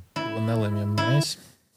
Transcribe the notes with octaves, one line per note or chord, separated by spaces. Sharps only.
E4
E4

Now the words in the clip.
To nelemjam mēs.